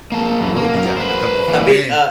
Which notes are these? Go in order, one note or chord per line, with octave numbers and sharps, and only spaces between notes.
A#3 A5
F#2 E3
A#3
F#2 A#4
B4 C5
E3 A#3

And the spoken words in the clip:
gue udah jarang ketemu tapi